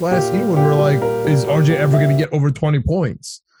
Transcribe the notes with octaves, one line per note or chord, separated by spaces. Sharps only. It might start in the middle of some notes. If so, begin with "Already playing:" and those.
A#2 G4
G3
A#2 G4
G3
A#2 A#4
G3
G3 G4
A#2 G4
G3 E5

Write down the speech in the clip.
last year when we're like, is RJ ever going to get over twenty points?